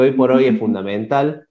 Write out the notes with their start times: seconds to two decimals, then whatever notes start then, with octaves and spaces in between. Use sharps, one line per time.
0.15 C4
0.32 B3
0.48 A3
0.65 A#3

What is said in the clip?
hoy por hoy es fundamental